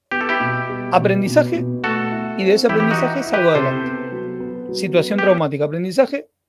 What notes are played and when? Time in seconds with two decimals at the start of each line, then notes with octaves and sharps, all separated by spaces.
0.12 B3 G4
0.21 A4
0.29 E4 G4
0.40 B2
0.69 G3
0.97 B2
1.26 B2
1.55 B2
1.83 A3 F#4 A4
2.12 E4
2.41 C4
2.69 E3 E4 G4
2.80 G4
2.91 D#4 F#4
2.97 E4
3.26 E4
3.34 G4 B4
3.55 C3 A4 C5
3.83 B3
4.12 F#3
4.40 B3
4.69 F#3
4.98 B3
5.18 G4